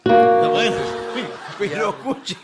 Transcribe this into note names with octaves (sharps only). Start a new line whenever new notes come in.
A#3 F#4